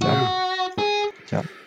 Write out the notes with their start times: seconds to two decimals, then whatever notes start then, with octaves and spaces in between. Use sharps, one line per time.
0.02 F#4
0.78 G#4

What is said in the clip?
ja. ja. ja.